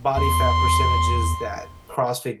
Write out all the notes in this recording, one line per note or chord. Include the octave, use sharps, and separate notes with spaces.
E2 C6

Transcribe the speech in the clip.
body fat percentages that CrossFit